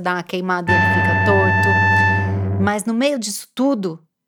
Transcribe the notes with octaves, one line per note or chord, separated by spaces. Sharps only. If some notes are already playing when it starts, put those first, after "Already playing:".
G2 F#3 A5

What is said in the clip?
dá uma queimada e ele fica torto. Mas no meio disso tudo